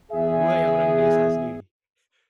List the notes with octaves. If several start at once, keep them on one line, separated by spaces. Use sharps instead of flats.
E2 G#4 E5